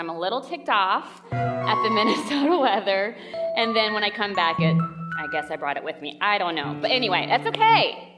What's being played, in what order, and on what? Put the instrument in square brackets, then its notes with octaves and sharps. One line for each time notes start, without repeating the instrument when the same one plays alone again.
[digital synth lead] B2 [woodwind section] B4 F5
[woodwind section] B3 E5
C6 C#6
[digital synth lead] A#5
[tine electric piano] E5
D6
A#6
C#6
E3
E6
F#6
[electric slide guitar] D3